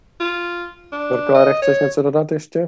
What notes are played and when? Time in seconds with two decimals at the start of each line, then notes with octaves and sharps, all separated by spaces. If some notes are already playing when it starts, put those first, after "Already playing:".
0.20 F4
0.92 D4
1.34 D#5
1.62 C#5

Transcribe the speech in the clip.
Dorklére, chceš něco dodat ještě?